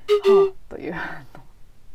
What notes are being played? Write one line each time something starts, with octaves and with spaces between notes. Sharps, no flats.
G#4
G4